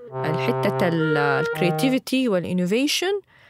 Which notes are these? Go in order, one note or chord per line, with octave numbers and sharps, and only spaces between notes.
C3
A#4
D#3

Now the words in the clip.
الحتة ال creativity وال innovation